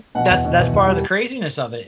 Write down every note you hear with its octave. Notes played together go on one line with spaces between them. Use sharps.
B2 F#5
E2
B2
E2
E2
G3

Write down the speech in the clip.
that's that's part of the craziness of it.